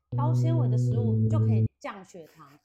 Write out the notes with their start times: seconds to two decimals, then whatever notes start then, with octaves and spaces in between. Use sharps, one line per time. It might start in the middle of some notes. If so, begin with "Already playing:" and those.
0.12 B2
0.91 A2
1.31 A2